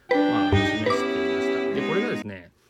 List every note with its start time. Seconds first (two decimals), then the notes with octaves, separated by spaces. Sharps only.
0.11 D4 B4 G5
0.52 G2 D#4
0.86 B3 C#4 E4 G4 B4 D6
1.72 G#3 B3 D#4